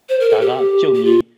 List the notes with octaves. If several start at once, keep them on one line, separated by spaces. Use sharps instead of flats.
C5
A#4
A4
G4
G4
F4